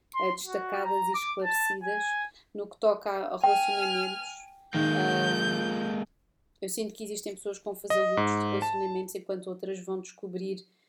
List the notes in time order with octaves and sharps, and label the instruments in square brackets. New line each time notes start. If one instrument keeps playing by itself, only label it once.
[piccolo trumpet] C6
F#4
A#5
D6
A5
G#5
[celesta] G5 [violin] G#5 F6
[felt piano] D#3 [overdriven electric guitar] G#3 A#3 [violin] G6
[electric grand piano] D#5
G#2
A5